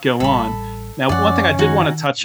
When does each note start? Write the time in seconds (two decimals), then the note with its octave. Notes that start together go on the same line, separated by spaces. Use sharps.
0.20 A1 G3 A4 B5
1.09 F#2 F3 C#4 D5 F#5
1.59 D#3 D#4 F#4 G#5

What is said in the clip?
go on. Now, one thing I did want to touch